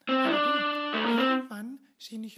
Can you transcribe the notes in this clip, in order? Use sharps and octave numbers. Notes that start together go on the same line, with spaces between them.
C4
E4
D4
A3
A#3
C4